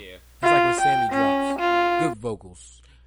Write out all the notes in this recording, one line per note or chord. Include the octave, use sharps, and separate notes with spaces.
F4
G5
C#4
F4